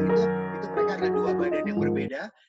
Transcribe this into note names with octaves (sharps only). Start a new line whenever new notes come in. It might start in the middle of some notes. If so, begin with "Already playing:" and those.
Already playing: F#2 D#3
A#4
G#4
F#4
G#4
F#4
F4
D#4
G#3
G#2 D#3 F3